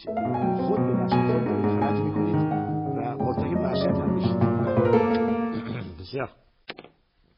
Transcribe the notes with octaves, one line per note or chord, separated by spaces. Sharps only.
A3 E5
F5
B2
G#5
F#3 G5
C4
B2
F#3
B2 G#5
A3
G#2
G#2
G#2 G#5
D#3
G#2
D#3
G#2 F#5
D#3
C#3
C#3
F2 G5
F2
F#3 D#5
E5
C#3 D#5
D5
F2
F#3
A#2
A#2
A#2
C5
A#2 B4
A#4
A#3 A4
A#3
A#3